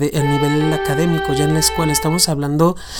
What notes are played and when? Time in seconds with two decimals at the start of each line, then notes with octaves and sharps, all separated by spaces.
0.19 A4
0.63 G4
1.09 G4
1.54 A4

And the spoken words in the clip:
nivel académico, ya en la escuela. Estamos hablando